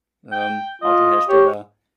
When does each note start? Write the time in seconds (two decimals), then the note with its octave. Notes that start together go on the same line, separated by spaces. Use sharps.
0.32 G5
0.82 F4 D#5
1.29 G4 C#5